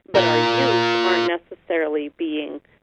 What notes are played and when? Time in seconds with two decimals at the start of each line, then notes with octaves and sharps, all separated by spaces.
0.15 F4 A#4